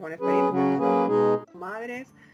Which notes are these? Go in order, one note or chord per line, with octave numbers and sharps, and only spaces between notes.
F#3 C#4 G#4 B4
C#3 F#3 C#4 F#4
F#3 A#3 C#4 G#4 B4
B2 G#3 D#4 G#4